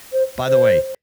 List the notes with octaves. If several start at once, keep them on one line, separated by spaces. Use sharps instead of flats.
C5
C5